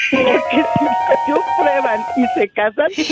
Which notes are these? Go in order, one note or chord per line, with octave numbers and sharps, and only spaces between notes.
C5
C#5 B5
D#5
F5
E5 A#5
F5
F#5
G5
G5 A#5
F#5
A#5
F5
F#5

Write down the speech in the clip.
porque si ellos prueban y se casan,